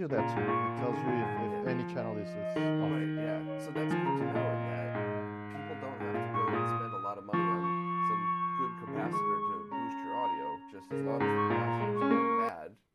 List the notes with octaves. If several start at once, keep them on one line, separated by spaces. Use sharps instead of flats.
C#3
A#2 A#5
G#2
A#2 C#6
C#3 G#5
D#3
A#2
G#2
G#3
F3
D#5
D#3
D#5
C#5
D#3 F5
F3 G#5
C#3 A#5
A#2 F5
A#2 D#5
G#2
F5
G#2
A#2 F5
G#2 C#6
G#2
A#2 D#6
F3 C#6
C#6
C#3
D#3
F3
G#3 C#6
C#4 A#5
C#3 A#4
C#5
G#2 A#5
C#6
A#2 A#5
A#5
G#3 A#5
C#6
C#4
A#3 C#6